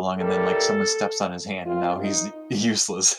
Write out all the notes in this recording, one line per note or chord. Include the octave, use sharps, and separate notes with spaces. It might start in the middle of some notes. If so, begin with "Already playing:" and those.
A2 G3 A#3 A4
A#2 A3 C4 F4
D#4